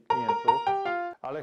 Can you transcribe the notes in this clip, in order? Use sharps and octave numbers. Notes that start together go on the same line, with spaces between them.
A#4 A#5
A#4 A#5
A#4 A#5
G4 G5
F4 F5